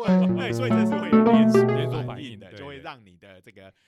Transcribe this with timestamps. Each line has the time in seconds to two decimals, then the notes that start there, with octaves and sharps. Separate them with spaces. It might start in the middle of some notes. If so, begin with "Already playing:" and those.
0.08 F#3
0.29 A#2
0.49 A#2
0.70 F#3 A3 A4
0.92 D4
1.12 B2 A3 A4
1.26 A#3 A#4
1.33 A3
1.54 B2 G4
1.69 G#4